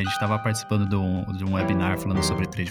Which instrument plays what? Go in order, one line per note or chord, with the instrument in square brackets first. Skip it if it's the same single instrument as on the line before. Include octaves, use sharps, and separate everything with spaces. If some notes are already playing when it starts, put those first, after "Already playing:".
[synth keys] G5 D#6 F#6
E3 G3 E4 G4 C#5
E2 D#3 F#3 G4 C6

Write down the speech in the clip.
gente estava participando de um, de um webinar falando sobre Trade